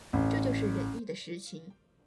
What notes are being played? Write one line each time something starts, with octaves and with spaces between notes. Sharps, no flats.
A1